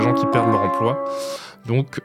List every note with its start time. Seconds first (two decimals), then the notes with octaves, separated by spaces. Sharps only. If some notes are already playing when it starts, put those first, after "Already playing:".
Already playing: C#4 E4
0.32 F4
0.52 F4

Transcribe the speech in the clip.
gens qui perdent leur emploi. Donc